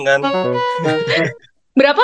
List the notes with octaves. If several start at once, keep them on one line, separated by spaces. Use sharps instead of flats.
C#4 C#5
F#3
B2
B4
D#3 A#4
E3